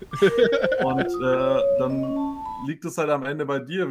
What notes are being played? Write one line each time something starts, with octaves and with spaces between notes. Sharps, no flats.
D6
A#4
C5
F#5
F4
D#6
C#5
B3
D#5
C#4
A5
B5